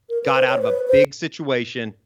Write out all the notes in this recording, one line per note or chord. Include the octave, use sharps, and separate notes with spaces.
A#4
B4
C5
C#5
B4
C5